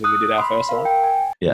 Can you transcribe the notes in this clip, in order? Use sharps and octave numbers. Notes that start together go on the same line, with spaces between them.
D#6 E6 F#6
B5 C6
A#4 F5
G5
G#5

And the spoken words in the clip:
when we did our first one. Yeah.